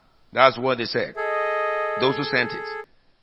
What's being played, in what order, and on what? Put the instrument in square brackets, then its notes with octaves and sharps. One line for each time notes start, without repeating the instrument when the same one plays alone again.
[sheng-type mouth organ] G#4 A4 [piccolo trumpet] D#5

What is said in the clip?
That's what they said. Those who sent it.